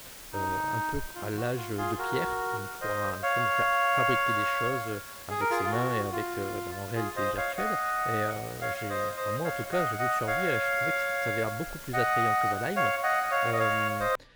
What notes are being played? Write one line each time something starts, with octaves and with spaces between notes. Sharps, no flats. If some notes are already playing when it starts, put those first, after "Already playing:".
D#4
F4
F#4
F4
F4 G#4
F#4 A#4
C5 D#5
C#5 F5
G#4
A#4
F4 G#4
F4
F#4
F4
F4 G#4
C5 D#5
C#5 F5
D#5 F#5
C#5 F5
F5
C5 D#5
C5 D#5
C#5 F5
D#5 F#5
D#5 F#5
C#5 F5
D#5 F#5
C#5 F5
D#5 F#5
D#5
C#5 F5
D#5
C#5 F5
C5 D#5